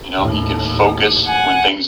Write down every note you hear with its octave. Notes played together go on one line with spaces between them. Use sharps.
D#2 A2
F#5 G#5